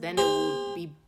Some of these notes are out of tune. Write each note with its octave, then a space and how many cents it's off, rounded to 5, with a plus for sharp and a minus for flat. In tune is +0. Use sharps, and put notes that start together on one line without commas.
G4 +45 C5 +0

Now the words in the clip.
then it will mm-hmm. be